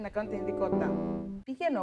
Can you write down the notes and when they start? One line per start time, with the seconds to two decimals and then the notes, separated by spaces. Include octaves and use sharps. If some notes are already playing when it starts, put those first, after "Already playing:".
0.23 G#2 D4 F#4
0.72 E2 G3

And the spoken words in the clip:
να κάνω την ειδικότητά μου. Πηγαίνω